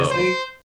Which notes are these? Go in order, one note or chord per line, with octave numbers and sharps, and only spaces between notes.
C5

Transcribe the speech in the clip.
Disney?